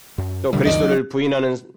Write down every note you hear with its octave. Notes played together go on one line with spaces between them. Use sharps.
F#2
D2 B2 D3 G3
C#2 F#2 D#3 D#4 D5
F#3